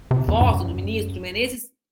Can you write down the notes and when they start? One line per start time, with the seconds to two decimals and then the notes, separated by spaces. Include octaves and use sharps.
0.11 C3
0.28 E2
0.41 G#2
0.45 F#2